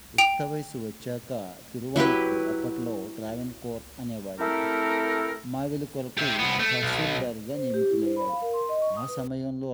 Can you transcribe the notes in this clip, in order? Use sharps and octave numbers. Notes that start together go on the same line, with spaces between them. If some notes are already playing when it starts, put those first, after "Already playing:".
G5 D7 F7
F#3 E4 G4 B4
A3 C4 E4 G4 A4 A#4
G4 E5
C2 B3
A3
B1
C5
G4
E4
C5
B5
F5
A#4
C6
D#5
C#6
D#6
B4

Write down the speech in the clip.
యుక్త వయసు వచ్చాక తిరువాన్కూర్ అప్పట్లో ట్రావెన్కోర్ అనేవాళ్ళు. మావెలు కొరకు తహసీల్దార్గా నియమితులయ్యాడు. ఆ సమయంలో